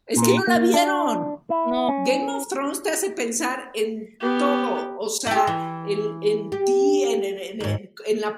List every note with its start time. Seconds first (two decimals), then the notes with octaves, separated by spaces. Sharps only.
0.16 A#2
0.47 A#3
0.74 D4
1.50 E4
1.88 C#4
4.20 B3 G4
5.27 E4 G4
5.47 E3
6.52 G4
7.60 D#2 G#2